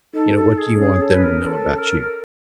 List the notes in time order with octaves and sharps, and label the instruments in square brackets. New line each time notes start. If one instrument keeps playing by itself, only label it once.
[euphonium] D#4 [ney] A4
[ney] A4
G#4
[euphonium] C#4 [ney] G#4
[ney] A4
B4
A#4
A4
A#4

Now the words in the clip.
you know, what do you want them to know about you?